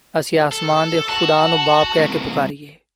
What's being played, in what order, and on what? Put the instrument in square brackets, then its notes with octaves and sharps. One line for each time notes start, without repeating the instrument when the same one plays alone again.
[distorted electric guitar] A4
[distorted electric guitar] F#4 [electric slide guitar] A5
[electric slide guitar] G3 A#3 C4